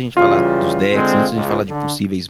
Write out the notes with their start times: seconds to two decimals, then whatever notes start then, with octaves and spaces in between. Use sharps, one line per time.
0.17 C#3 E3 G3 F4
0.92 D3 G#3 C4
1.33 C#2
1.69 D3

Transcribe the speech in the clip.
gente falar dos decks, antes da gente falar de possíveis